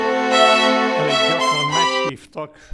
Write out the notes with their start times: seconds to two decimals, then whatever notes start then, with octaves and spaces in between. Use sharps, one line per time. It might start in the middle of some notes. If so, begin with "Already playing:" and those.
Already playing: A3 C4 F#4 A4
0.32 E5
1.10 E5
1.40 C6
1.71 C4 G4 B5